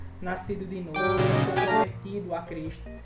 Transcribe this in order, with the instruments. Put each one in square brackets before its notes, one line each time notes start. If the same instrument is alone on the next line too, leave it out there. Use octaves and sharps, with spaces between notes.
[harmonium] F#3 G3 [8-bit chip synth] G5 D6
[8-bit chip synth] B1 A#2 C#3
[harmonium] E2 D#5
F#4
[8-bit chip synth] B1 G4 G#5
[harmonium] A3 D4 F5 [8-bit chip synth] A#5